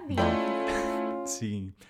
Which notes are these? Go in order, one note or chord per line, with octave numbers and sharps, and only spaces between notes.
G#3 A3 C#4 E4 F4 D5 G5